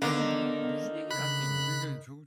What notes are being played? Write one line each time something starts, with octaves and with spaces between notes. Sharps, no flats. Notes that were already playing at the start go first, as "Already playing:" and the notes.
D3 D#3 A#3 B3
C#3 B5 F#6